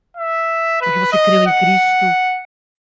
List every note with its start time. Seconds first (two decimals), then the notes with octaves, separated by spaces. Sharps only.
0.17 E5
0.82 B4
1.12 D#5
1.46 F#5